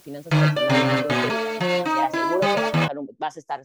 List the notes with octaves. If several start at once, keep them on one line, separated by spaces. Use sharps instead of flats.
D3
D5
B2
A#2
A3
F3
D#4
E4
G3
A3
D#2